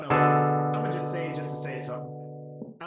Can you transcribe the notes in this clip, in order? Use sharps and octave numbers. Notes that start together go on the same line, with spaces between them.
B2 D3 G#4 A4